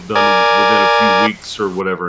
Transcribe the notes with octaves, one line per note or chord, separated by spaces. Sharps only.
A#4 D5 G#5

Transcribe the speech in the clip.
done within a few weeks or whatever.